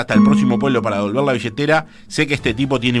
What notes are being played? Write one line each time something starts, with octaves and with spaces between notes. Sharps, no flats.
G#3 A#3 C#6